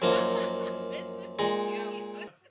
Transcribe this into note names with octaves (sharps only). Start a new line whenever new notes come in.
F#2 F3 A#3 D#4
A#2 G#3 D#4